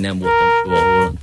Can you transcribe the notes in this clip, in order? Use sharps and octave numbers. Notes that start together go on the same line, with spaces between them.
A#4
A#4